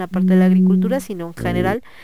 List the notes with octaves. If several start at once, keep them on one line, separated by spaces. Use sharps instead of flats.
F#3
A#1